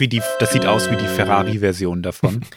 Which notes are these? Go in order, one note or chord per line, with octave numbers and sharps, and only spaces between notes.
C5 E5 G6
F#2